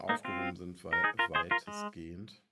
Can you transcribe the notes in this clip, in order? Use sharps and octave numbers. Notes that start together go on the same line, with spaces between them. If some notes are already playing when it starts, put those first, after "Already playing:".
A#3 D#4
C4 F4
A#4
D#4 G#4
F4 A#4
G#4 C5
F4 A#4
G#3